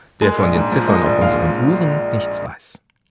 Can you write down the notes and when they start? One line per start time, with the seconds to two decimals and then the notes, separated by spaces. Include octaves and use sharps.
0.22 G#3
0.38 A#1
0.55 G#2
0.72 F3
0.88 G#3 D#5
1.06 A#1
1.22 G#2 F5
1.38 F3